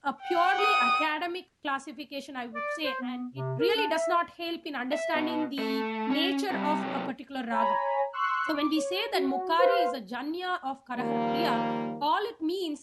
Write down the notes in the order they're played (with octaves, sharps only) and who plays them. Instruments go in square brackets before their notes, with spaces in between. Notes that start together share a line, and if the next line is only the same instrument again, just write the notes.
[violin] F#5 G5
[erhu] D#6
[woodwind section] D5
C5
B3
C3
A#4
D4
E5
[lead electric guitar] E5
B2
A3
C#4
C3 G3
C3 F#3
[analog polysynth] C#5 G#5 A#5 B5
C6 C#6 E6 F#6
D6
C#5
F#4
B4 C5 F5
[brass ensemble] D#2 F3 G3 A#3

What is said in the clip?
a purely academic classification, I would say, and it really does not help in understanding the nature of a particular ragam. So when we say that Mukhari is a janya of Karahara Priya, all it means